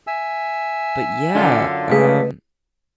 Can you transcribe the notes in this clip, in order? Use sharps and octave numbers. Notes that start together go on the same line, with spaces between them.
E5 G#5 E6
F#2 D3 D4 F4
G#3 A3 G#4 B4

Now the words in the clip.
but yeah, um